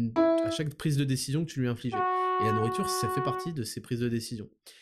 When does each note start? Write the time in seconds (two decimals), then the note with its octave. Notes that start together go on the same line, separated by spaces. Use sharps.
0.16 E4
1.94 F#4
2.61 F#4